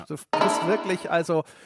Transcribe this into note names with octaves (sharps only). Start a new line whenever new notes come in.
D#4
D4 E4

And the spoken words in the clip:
Du kriegst wirklich also